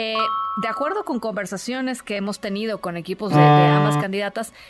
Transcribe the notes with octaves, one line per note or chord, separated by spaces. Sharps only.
C#6 E6
D3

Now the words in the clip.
De acuerdo con conversaciones que hemos tenido con equipos de, ambas candidatas,